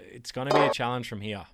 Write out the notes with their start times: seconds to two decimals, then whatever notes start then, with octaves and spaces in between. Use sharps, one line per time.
0.51 D#5
0.55 A#4 C#5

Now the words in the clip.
It's going to be a challenge from here.